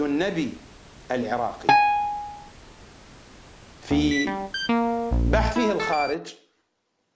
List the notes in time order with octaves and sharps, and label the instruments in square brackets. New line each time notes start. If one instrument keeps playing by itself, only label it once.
[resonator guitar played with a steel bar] G#5
[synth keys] D#2
B6
G3
G6
A#3
A#1
E4
A4
D7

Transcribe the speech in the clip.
النبي العراقي في بحثه الخارج